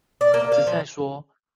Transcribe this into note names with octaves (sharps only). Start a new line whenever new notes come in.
D5
A#3
F5
F3